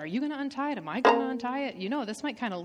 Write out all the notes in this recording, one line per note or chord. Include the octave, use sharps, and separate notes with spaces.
A#3 C5 A#5